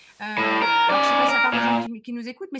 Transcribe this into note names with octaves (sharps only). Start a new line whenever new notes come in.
A2
A#4
C#4 D5
A#4
A#2